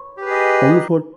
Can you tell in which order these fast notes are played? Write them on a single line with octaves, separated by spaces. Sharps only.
G4 B4 G#4 D#5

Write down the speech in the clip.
我们说